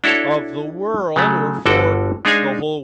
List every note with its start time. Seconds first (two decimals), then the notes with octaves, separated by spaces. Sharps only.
0.04 D4 E4 F#4 A4 C#5
1.16 C#3 F#3 A3
1.66 G1 D3 F#4 A4 G5
2.25 G#3 D4 D#4 G#4 F5 G#5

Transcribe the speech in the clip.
of the world, or for the whole